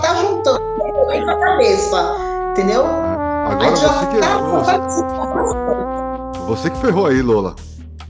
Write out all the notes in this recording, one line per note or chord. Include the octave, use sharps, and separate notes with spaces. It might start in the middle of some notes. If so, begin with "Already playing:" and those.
A4
G#4
F#4
E4
D4
C#4
C4
B3
C4
C4